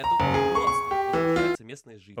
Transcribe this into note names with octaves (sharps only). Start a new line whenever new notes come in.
A#5
F#1
G#4
C#6
C#6
G4
E3
F4